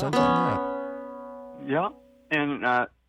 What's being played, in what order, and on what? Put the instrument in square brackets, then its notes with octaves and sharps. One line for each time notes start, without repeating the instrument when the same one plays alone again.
[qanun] B3 C#4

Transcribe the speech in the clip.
cents on that. Yeah. And uh,